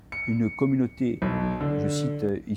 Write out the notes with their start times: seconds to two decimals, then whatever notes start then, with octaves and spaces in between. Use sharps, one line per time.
0.12 C#7
1.22 B1
1.61 D3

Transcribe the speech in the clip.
une communauté, je cite,